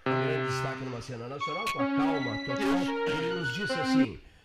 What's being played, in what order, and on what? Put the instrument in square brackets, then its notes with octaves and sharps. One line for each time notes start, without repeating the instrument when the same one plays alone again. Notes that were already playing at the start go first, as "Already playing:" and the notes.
[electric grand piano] C3
[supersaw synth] C#6
C#4
B6
C#4
A#4
F#6
C4